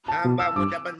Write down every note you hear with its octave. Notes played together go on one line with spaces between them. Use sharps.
A5
B2
E6
G2 D6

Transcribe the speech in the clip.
hambamu dapat